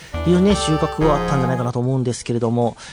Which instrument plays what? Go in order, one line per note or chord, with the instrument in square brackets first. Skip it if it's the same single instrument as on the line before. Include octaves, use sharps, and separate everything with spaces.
[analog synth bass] E2 [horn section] E3 D4
[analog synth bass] C#2 [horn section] G4 D5 [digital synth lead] A4
[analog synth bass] D#1 [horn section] G#2 [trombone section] F3 [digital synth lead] G#4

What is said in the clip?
非常にね、収穫はあったんじゃないかなと思うんですけれども、